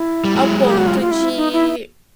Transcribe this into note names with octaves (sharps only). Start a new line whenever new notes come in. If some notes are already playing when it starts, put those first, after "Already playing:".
Already playing: E4
G3
F#3 G#3
G#4
G4
F#4
F4
F4
E4
D#4
E4